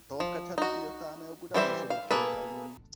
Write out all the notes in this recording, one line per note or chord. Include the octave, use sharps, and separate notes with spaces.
F3
D#4 F#4
E3 G3 C5 E5
F5
A#3 G#4 A4 B4